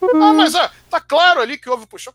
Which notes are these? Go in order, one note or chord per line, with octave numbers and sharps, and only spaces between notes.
F#4
B4
D#4